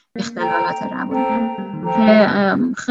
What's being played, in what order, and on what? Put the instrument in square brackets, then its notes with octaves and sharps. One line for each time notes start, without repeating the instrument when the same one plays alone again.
[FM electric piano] A#3
[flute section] A4 C5 G5 A#5
[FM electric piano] C4 [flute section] A4 C5 G5 A#5
[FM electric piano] A3
A#3
G3
D#3
[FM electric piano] F3 [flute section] A4 C5 G5 A#5
[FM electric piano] A3
G3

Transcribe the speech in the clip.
اختلالات روانی. که